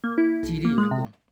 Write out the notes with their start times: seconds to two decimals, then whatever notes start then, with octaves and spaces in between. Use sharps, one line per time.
0.04 A#3
0.18 E4
0.43 B1
0.65 A#3
0.78 G#3
0.91 C3